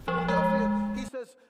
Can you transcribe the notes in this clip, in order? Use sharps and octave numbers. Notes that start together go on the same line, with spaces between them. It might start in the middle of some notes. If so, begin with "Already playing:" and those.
F3
F3
G#3